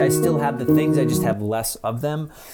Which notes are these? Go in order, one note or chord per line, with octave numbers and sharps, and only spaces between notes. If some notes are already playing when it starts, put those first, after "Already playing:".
Already playing: D#3 F#4
A#3
D#3
F#3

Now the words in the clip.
I still have the things. I just have less of them.